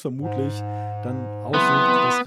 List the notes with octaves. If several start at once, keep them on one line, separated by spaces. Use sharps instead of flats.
G#2
C#3 E3 F#3 B3 C4 C6